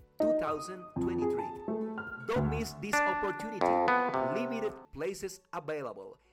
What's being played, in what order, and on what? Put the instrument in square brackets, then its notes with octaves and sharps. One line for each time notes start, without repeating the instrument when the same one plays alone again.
[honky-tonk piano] D#4
D#6
F2
G#4
A5
A3
F6
D2
[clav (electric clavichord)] D4
F2
B3
C3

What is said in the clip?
2023. Don't miss this opportunity. Limited places available.